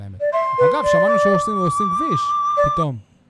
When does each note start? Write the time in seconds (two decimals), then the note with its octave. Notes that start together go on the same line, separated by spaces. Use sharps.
0.20 D5
0.33 E5 C6
0.58 B4
0.83 D5
1.08 D6
2.57 D5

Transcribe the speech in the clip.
האמת. אגב, שמענו שעושים עושים כביש, פתאום.